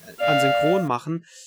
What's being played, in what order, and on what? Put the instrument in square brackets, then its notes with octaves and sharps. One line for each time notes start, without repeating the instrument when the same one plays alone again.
[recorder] D5 [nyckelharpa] F5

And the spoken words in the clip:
an Synchron machen,